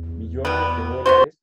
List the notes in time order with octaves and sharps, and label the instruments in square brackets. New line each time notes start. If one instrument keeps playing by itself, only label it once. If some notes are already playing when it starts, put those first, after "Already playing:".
Already playing: [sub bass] E2
[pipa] B2 G3 B3
B3 F#4 C5